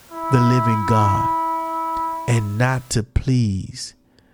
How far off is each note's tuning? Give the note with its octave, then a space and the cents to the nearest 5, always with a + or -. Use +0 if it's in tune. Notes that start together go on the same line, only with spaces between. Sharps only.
E4 -15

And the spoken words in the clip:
the living God, and not to please